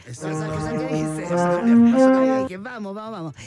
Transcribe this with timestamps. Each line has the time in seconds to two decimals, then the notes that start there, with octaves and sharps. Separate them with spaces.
0.21 D#3
0.90 D#3
1.26 F3
1.61 A#3
1.96 C4